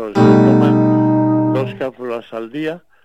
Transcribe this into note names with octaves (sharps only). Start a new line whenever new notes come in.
B2 G3 A3 D#4